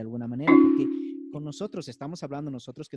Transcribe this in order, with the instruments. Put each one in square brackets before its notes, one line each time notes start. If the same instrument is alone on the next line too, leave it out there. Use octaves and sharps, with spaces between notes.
[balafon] C#4 D#4 F4